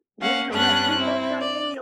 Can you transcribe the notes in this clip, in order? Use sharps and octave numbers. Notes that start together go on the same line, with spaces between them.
A#3 C#4 F5 F#5
G2 B3 C#4 D4 F#6
C4 E4
D5